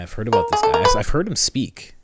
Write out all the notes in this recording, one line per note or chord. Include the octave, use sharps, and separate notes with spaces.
A#4
G#4
A4
A#4
B4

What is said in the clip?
I've heard about this guy. I, have heard him speak.